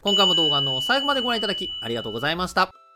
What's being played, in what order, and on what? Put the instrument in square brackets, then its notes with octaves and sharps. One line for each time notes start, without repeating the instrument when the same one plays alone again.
[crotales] F#7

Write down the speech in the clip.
今回も動画の最後までご覧いただき、ありがとうございました。